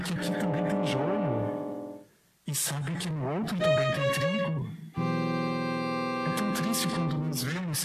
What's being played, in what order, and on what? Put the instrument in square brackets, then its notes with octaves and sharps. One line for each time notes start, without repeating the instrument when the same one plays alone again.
[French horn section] G#2 B2 D4
[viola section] D#5
C#5
[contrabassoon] E2 [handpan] B2 E3 F#3 [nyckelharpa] G4 C5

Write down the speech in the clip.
que aqui também tem joio, e sabe que no outro também tem trigo. É tão triste quando nos vemos